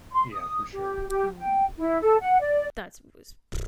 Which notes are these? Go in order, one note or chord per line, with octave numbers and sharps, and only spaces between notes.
C6
D#6
G4
G4
G5
E4
A4
F#5
D5